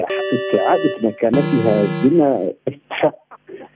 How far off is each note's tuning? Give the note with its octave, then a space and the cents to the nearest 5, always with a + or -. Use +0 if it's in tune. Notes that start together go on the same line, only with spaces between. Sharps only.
G4 -25 D5 +0
D#3 +0 F#3 +0 F4 -45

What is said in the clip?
استعادة مكانتها بما تستحق